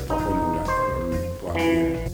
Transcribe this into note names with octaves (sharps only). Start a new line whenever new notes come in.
D#4
C5
E3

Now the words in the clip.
poco o nulla, e allora lui può anche dire...